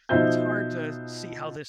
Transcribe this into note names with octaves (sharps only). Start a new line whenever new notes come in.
B2 F3 D#4 C5 E5 G6